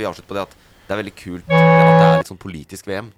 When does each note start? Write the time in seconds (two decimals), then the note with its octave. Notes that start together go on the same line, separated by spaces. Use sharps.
1.50 E3 C#5